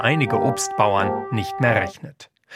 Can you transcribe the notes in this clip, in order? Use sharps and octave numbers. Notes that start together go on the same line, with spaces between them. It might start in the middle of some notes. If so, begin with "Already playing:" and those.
Already playing: G4
G2 G3 A#3
G#2 F3 A#3
F2 C#3 G3